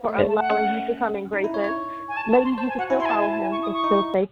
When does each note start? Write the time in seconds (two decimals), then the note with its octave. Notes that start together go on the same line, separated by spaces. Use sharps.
0.08 A3
0.29 A5
0.39 F#5
0.50 C#4
1.33 D#4
1.44 E4
1.54 C#5
1.64 C#5
2.08 G#5
2.17 A5
2.31 A5
2.44 C6
2.58 C5 A5
2.69 G#5
2.78 F#4 F#5
2.89 E4 G#5
3.00 E4 C6
3.05 G#5
3.10 A5
3.21 G#5
3.31 A5
3.42 G#5
3.52 C#6
3.63 D#6
3.73 C#6
3.84 D#4